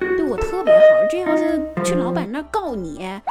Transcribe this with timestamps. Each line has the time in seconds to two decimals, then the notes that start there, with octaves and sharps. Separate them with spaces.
0.01 F#4
0.38 A4
0.67 D#5
0.80 D#5
1.26 D#4
1.77 F3